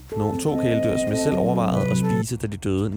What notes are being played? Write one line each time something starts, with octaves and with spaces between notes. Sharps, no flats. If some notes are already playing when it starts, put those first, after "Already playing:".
A4
C4
C4 D#5
C4
C4
A4
F#3
F#3
C3 B4
F#3
A4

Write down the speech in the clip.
nogle, to kæledyr, som jeg selv overvejede at spise, da de døde.